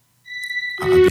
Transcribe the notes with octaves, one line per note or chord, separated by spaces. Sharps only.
B6
F#4